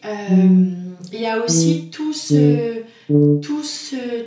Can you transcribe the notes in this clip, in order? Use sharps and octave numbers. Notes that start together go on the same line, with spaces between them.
F#3
E3
D3
D3